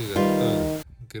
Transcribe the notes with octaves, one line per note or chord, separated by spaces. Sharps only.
D#3 G3 F4 B4